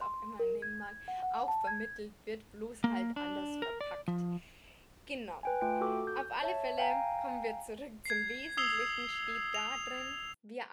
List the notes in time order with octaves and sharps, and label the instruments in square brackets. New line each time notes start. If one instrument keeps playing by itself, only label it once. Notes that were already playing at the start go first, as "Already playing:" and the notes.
[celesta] C6
A#4
G#6
F#5
F#5
A5
G#6
[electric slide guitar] A#3
D4
A#4
D5
F3
[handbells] B4 G5 G#5
A3 F4 G5 D7
F#4 A4 D6
G6
C#5 E5 A5
F5 G5 G#5 A#5
[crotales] G#6 C7
D#6 E6 C7 F7 G7
F7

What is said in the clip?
auch immer nennen mag, auch vermittelt wird, bloß halt anders verpackt. Genau. Auf alle Fälle kommen wir zurück zum Wesentlichen, steht da drin, wir